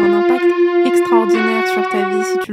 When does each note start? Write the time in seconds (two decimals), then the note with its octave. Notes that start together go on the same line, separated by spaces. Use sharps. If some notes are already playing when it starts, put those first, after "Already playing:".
Already playing: F4
1.34 F#4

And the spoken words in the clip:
un impact extraordinaire sur ta vie si tu